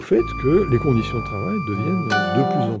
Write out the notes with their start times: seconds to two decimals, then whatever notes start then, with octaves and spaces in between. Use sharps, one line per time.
0.19 A1 G2 D3 D6
1.74 A2 F#3
2.10 F3 G3 D5 F#5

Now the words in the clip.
fait que les conditions de travail deviennent de plus en